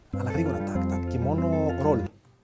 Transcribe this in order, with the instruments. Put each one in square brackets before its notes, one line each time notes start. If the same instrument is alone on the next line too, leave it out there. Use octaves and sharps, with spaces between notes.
[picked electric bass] G2 [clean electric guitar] C4
[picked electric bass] F2 [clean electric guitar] A4
[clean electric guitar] F4
[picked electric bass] G2
[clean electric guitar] G3
[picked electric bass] F2 F3 [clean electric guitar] C4
[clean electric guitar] A4
F4
G3
C4
A4
F4
G3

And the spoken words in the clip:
Αλλά γρήγορα, τάκ, τάκ. Και μόνο ρολ.